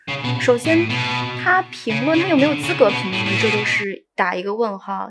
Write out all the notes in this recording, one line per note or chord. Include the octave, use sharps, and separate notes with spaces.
C#3
B2
A2
B2
C#3
C#3
D3
C#3
B2
A2
A2
B2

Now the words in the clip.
首先，他评论，他有没有资格评论，这都是打一个问号。